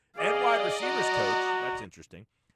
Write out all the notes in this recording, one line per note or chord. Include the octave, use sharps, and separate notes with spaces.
G#4 D5 D#5 F5
F#4 A#5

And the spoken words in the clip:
and wide receivers coach. That's interesting.